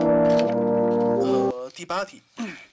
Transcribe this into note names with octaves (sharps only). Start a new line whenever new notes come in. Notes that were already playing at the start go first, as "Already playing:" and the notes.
Already playing: E3 A#3 D4
A#2 G3 A#3 D4 F4
F4
A#2 G3 C4 G4